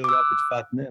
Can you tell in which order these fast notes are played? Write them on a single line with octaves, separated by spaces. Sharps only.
D6 E6 F#6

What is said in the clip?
Europa, de fato, né?